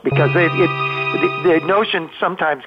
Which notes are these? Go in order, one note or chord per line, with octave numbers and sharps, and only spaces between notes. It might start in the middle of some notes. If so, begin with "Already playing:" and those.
C#3 E4 G4 D#6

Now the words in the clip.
because it, it the, the notion sometimes